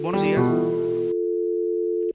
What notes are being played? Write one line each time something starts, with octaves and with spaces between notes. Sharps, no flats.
G3
G3
B2
E3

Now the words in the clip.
Buenos días.